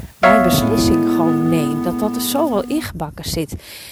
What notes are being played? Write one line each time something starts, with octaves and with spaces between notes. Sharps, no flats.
B3 C#5 E5 F5
A2 G#3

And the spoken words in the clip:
mijn beslissing gewoon neem. Dat dat er zo wel ingebakken zit.